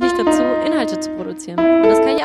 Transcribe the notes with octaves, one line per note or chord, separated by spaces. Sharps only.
F4
D#4
E4
A4